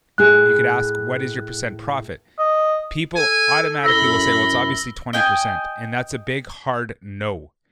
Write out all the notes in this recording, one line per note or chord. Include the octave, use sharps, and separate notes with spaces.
A2 G#4 F#6
D#5
A4 G#5
F#2 E4 B5 E6 A#6 G7
D#5 G5 G#5